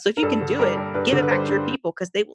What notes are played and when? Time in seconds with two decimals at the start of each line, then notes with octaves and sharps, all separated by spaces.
0.17 A#4
0.23 G2 A4
0.41 D3
0.59 G3 A#4
0.77 G2
0.94 G2 B4
1.13 D3
1.22 B4
1.31 G3 C5
1.49 G2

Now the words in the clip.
So if you can do it, give it back to your people because they will